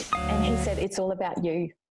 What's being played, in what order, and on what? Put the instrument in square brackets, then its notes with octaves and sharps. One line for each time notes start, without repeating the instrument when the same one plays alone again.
[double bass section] D2 [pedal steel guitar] F#3 F5 D#6